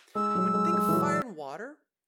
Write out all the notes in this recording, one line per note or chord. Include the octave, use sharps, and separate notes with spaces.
G#3 E6
F#3
G#3
G#3
E3
F#3